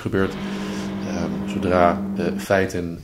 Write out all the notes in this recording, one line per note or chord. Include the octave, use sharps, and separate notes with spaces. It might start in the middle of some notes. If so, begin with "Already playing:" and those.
G3 G#3 D#4 F#4 G#4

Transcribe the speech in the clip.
gebeurd. Ehm, zodra feiten